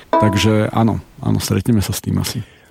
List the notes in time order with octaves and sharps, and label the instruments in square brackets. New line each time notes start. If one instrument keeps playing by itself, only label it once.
[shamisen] E4